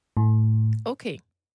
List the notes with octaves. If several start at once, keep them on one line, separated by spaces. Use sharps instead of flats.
A2